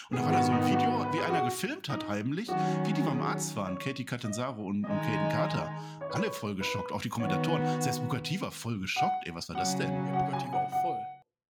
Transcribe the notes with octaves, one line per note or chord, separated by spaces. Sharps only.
G#2 D#3 B3 G#4
F#4
D#4
F#4
B4
G#4
F#4
D#4
D#3 F#3 C#4 F#4
G#4
C#5
D#5
D#3 G#3 D#4 D#5
D#5
C#5
B4
C#5
B4
D#3 B3 F#4 C#5
F#5
C#3 F#3 C#4 F#5
F#5
G#5
F#5
F#5